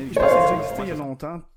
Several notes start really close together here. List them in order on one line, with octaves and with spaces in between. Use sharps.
C#5 C5 F5